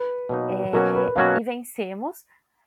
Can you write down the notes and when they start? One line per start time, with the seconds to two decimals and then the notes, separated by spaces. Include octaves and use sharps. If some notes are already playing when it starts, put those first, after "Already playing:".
Already playing: B4
0.29 B2 F#3 A#3 D#4
0.73 B2 F#3 A#3 C#4 F#4 A#4
0.95 B4
1.16 B2 F#3 A#3 C#4 F#4 F5